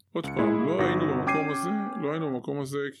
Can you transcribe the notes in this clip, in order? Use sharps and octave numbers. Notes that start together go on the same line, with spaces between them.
C#2 C#7
A#2 G#3 E4 G#4
G1 D#4 F#4 A#6
C#4 G5 D6 G#6 C7 D#7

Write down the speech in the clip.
עוד פעם, לא היינו במקום הזה, לא היינו במקום הזה,